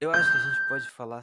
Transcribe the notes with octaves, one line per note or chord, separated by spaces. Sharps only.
G6